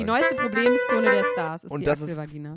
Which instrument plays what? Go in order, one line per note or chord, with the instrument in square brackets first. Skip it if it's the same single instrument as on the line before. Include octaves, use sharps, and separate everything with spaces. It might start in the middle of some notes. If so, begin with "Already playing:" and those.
[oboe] E4 [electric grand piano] C5
[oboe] D4
C4
[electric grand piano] B4
[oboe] D4 [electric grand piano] C5
[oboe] C4 [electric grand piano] B4
[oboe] D4 [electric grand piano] B4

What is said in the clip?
Die neueste Problemzone der Stars ist Und die das ist- Achselvagina.